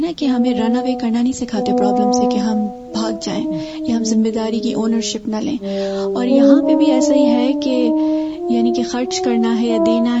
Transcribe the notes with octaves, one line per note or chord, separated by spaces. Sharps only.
B3
B3
E4
D#4
D#4
A3
G#3
G3
C#4
D#4
D4
D#4
F4
F#4
E4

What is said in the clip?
نا کہ ہمیں رن اوے کرنا نہیں سکھاتے پرابلم سے کہ ہم بھاگ جائیں یا ہم ذمہ داری کی اونرشپ نہ لیں۔ اور یہاں پہ بھی ایسا ہی ہے کہ یعنی کہ خرچ کرنا ہے یا دینا